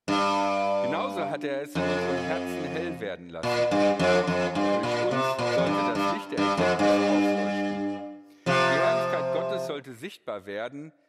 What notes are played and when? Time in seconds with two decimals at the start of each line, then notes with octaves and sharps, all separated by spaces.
0.08 G2
1.75 F2
3.43 A#2
3.71 G2
3.99 F2
4.27 F2
4.55 G2
4.83 A#2
5.11 C3
5.39 A#2
5.58 F2
5.66 G2
5.95 G2
6.37 G2
6.57 F2
6.79 G2
8.46 C3 F3